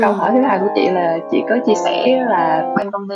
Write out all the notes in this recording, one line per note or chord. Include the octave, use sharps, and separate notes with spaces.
G#3 G5
A5
D#3 G#5
G5
C#4
E3
F3
F3
C4 F#5
G5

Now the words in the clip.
câu hỏi thứ hai của chị là chị có chia sẻ là bên công ty